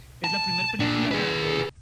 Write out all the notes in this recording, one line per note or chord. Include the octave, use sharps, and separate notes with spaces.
A5
A#2 D4
G#4 B4